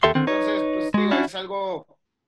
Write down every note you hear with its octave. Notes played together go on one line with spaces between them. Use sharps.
D#2 G4 A4 E5 C6
D3 D#3 C4
D#4 B4 C#5
G#3 F#4
C#4 D4 E4 F#4